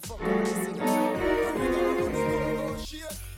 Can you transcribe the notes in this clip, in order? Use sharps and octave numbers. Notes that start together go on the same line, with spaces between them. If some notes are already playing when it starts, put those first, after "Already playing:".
F3 G3 A3 F#4 G#4 A4
G3 B3 D#4 A4 C#5
D#4 E4 F#4 A#4 D5
B3 C4 F4 F#4 G#4 C5
D2 D#3 D#4 A#4 C5